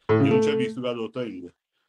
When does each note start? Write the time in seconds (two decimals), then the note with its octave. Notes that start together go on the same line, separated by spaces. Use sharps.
0.09 A2
0.20 C#3
0.31 A3